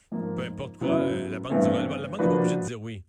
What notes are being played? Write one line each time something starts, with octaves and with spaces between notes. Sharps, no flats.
G#2 F3 A#3
F#2 C#3 F#3 B3 E4
G2 E3 A3 C4
F3 A#3 D4 F#4 B4